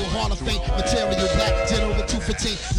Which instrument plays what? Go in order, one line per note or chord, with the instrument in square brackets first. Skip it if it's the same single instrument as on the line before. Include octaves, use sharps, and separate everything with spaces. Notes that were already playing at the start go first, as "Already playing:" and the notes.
[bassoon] F3
[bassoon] B3 [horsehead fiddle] C#5 E5
[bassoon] D#3 [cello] F4 C5